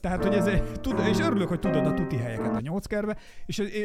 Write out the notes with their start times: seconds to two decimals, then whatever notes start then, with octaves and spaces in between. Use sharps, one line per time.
0.17 A#2 A3 D#4 A4 D5
0.91 A2 F#3 A3 D#4 G4
1.64 F#3 C4 G4 C5 D#5
2.37 A#2 A3 D#4 A4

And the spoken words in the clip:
Tehát, hogy ez és örülök, hogy tudod a tuti helyeket a nyolckerbe, és